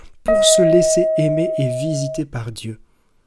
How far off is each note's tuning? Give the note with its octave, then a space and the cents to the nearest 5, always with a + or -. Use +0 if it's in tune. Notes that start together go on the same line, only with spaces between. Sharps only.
D#5 +35